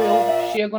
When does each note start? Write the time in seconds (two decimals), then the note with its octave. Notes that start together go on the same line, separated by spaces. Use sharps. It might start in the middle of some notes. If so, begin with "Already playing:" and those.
Already playing: A#2
0.08 F5
0.27 E5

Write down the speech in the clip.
eu chego